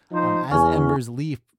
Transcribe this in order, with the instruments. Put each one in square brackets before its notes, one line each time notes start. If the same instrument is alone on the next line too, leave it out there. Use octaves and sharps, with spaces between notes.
[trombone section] F3 D#4 C5
[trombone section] E2 [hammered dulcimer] C#4